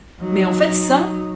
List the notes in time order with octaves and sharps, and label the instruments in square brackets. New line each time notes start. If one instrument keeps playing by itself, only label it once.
[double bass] F#3 D#4